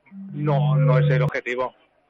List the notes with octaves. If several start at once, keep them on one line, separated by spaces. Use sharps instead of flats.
G3
D3
D3
D3
C5
E2 B4
F#3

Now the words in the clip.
No, no es el objetivo.